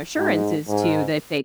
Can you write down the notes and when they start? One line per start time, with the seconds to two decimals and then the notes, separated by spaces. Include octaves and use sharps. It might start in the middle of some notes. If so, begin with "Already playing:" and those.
0.17 G#2
0.67 G#2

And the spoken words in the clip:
assurances to that if they